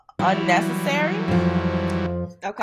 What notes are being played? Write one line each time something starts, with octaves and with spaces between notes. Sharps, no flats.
E3 F#3 G3 E4
F2 F3